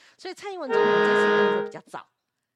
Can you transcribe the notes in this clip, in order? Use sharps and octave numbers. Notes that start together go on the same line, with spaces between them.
G#3 A#4 G5